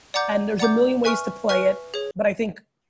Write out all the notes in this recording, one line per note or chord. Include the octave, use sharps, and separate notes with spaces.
D5 F#5 A#5 D6 G6
D5 F#5 A#5 D6 G6
B4 E5 G#5 C#6 F6
B4 E5 G#5 C#6 F6
G#4 C#5